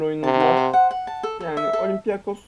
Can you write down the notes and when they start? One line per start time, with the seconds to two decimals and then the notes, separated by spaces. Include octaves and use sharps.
0.23 C3 A5
0.40 F#5
0.57 C5
0.73 F#5
0.91 F#5
1.07 A5
1.23 A4
1.40 A4
1.57 E5
1.73 A4